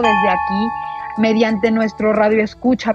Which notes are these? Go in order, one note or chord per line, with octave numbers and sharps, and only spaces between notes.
G#5 A5 C#6 A6 D#7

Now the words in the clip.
desde aquí mediante nuestro radio escucha